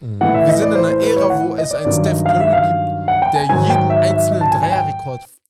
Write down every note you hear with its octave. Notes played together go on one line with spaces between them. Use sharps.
A2 E3 F#5
E5
D#5
D5
C5
C5
B4
C#5
F#5
D#5
D5
G2 D#3 F#3 D5
D#5
F5
E5
F5
F#5
G5
G#5
G#2 D#3 F#3 G#5
G5
E5
E5
D#5
A5
G#5
G#5
G5